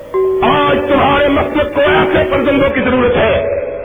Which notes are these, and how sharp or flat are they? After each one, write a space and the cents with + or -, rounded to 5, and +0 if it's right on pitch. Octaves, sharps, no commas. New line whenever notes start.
F#4 +45
F#4 +20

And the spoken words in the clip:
آج تمہارے مقصد کو ایسے پرزندوں کی ضرورت ہے